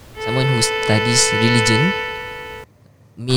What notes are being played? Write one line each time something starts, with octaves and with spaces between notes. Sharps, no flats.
A4 B4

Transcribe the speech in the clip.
someone who studies religion may